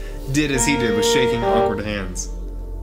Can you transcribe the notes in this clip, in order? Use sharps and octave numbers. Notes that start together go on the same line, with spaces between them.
A#3 A#4
G3